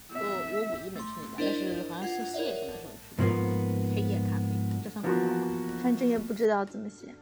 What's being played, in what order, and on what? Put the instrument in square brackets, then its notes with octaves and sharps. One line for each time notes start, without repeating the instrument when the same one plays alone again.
[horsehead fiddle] E5
[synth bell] A3 C6
D4 E4 A#4 C5 D5 D#5
F4 F#5 G#6
A#4 C#5 D5 E5
A#4
[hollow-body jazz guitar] G#2 F3 A#3 B3
[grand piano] E3 F3 A#3 B3 F#4